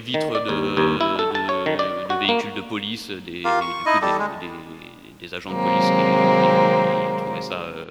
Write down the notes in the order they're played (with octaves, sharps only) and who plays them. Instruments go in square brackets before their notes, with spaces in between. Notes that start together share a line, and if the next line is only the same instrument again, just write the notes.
[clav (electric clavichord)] D#3
D5
D#2
D#2
E4
A4
A5
C#5
D#3
D5
F#4
A#3
[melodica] F4 G4 A#4 F5
C#6
D#4 E4 D#5
G3 G4 A4
G#3
[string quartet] C3 D#3 F#3 G#3 A#3 C4